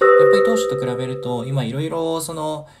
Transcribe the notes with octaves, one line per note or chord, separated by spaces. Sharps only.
G4 B4 C5 D#6 E6 A#6